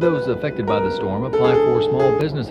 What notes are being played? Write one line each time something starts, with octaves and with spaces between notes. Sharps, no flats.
B4
A#4
A4
G#4
A4
G#4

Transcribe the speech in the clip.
those affected by the storm apply for Small Business